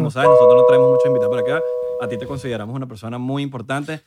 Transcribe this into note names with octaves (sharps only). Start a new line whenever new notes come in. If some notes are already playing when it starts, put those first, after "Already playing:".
B4 D#5 B5 C#6